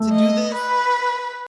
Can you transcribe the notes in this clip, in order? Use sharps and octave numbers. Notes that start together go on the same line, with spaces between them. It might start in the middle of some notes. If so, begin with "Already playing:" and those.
Already playing: A3
D#5
B4